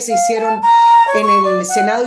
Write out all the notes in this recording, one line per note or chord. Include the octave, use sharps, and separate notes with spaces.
F5
A5
A#5
C#5
C#6
D5
F#5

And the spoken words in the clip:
se hicieron en el Senado